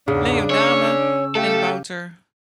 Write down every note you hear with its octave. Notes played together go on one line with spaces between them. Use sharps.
E2 G#2 C#3 D4
C#4 C#5 E6
A3 G4 A4 F5 G5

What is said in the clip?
Leo Dame en Wouter.